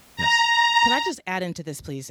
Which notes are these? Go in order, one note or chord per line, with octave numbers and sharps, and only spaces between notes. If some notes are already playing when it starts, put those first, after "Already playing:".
A#5